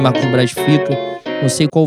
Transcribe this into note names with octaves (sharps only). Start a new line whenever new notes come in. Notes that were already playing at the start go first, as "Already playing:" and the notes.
Already playing: A#2 F#3 A3 C#4
D#4
F4
F#2 C#3 F#3 A3 F#4
F4
C#3 F#3 C4 D#4